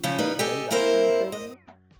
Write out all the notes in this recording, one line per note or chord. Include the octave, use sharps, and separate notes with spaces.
C#3 F3 C#4
G3 A#3 D#4 B4
G4 A4 D#5 G#5
A#3 C4 E4 A#4 C5
D#5